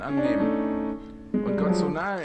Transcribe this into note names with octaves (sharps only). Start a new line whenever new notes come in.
C#4
D4
D#4
A3
G#3
G3
F#3
F3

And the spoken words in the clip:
annehmen und Gott so nahe